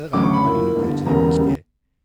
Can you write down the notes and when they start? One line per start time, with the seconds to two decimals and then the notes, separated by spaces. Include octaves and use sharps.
0.13 D2 C#3 F#3 D6
0.24 C#6
0.34 B5
0.44 A#2 A#3 E4
0.76 G1 G2 D3
1.06 E1 E2 C#3 G3 A#3 A#5
1.38 C#3 G3